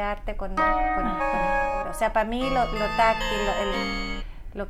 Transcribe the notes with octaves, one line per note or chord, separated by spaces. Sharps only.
D#4 D5 F#5
C#5 G#5
E3 C#6 D#6
A3 A5 D#6 C7
C5 A#5 G#6 F#7 G7
G3 A#3 C#4 C#7